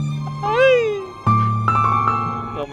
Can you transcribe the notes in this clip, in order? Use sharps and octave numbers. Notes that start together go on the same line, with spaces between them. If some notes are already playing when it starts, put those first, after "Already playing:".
Already playing: D3 A3
D6
A2 F#3 A3 D6
E6
D6
C#6
D6
E6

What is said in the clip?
¡Ay! No